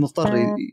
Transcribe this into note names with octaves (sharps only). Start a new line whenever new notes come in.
G#3